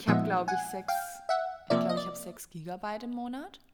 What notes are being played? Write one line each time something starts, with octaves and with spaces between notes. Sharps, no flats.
A#2 F3 G#3 B3 D#4 E5 F#5
F#5 G#5
F5 G5
E5 F#5
C3 F3 A#3 D5 E5
D#5
D5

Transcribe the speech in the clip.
Ich habe glaube ich sechs, ich glaube ich habe sechs Gigabyte im Monat.